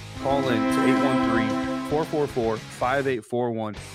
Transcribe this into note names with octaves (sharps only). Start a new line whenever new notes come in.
C4 E4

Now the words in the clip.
call in to 813 444 5841.